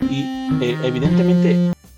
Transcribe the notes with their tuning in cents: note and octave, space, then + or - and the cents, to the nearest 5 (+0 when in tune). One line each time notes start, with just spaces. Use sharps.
C4 +5
D#3 +10
F3 +15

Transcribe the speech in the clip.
Y eh, evidentemente